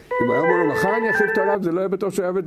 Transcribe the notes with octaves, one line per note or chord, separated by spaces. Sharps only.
B4 B5
G5
A4 A5
B5
A5
G5
A4 A5